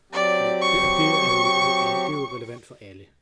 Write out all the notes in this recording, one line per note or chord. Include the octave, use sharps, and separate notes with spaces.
F#3 C4 G4 D5
C#6